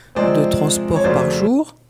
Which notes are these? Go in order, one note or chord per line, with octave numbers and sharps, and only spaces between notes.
C3 F3 G#3 C4 C5 D5
C#5
F2 C#3 F#3 A3 C5 D5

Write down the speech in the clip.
de transport par jour.